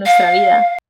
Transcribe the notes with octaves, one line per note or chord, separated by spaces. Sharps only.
F5